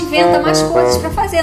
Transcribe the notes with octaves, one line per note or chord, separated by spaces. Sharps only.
F3
D#3
B2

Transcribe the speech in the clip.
inventa mais coisas para fazer,